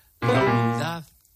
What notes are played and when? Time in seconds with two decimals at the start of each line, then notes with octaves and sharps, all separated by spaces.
0.22 A#2
0.28 B3
0.34 C3
0.40 G3
0.46 A#2